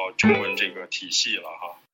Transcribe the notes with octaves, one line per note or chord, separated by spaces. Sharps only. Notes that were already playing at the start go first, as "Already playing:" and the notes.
A3
G#4
B4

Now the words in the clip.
中文这个体系了哈。”